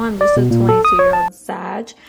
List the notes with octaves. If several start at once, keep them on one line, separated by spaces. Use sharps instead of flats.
D5
B2
A#2
A4
D#6
C#5
A5